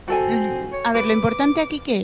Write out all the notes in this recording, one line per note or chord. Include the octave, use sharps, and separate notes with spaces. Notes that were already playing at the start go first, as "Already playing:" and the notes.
C4 F#4 A4 G#5
C#5
B4 D6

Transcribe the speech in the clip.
l- A ver, lo importante aquí que